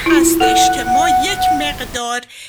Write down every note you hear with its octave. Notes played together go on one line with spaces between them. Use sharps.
E4 F4
A4 F#5